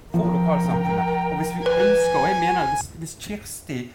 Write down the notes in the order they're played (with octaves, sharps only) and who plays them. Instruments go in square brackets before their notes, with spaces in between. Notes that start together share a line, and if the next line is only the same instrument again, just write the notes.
[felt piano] F3 [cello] A#4 G5
[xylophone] B4 [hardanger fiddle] G#5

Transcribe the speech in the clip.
for lokalsamfunnet. Og hvis vi ønsker, og jeg mener hvis, hvis Kirsti,